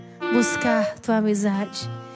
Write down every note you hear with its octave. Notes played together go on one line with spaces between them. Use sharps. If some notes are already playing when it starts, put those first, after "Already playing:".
D4 F4
D#5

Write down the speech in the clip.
buscar tua amizade.